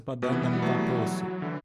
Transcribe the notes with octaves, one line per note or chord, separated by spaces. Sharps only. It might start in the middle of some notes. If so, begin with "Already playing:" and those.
B2 B3
E3
G3
G3 B3
F#3 A3
F#3
D3 E3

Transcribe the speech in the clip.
по данному вопросу